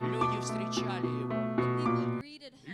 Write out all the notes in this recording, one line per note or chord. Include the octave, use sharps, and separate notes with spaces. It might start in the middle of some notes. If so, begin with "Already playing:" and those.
Already playing: B2 A3 A5
B2 D6
A3
B2
B2
A3
B2
A#2 D6